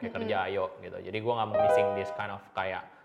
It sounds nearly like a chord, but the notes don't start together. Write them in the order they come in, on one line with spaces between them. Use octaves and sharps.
D#5 G5 F5 B4